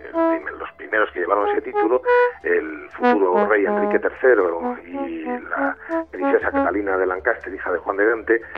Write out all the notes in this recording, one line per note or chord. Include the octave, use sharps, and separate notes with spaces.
E4
G#4
G#4
B4
B3
G#3
G#3
B3
C#4
B3
C#4
E4
C#4
C#4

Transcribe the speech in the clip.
los primeros que llevaron ese título, el futuro rey Enrique III y la princesa Catalina de Lancaster, hija de Juan de Dante,